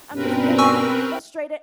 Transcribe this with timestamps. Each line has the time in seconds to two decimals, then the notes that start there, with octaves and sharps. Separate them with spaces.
0.14 G2 B2 C4 C#4 A#4 B4
0.58 G#5 C#6 E6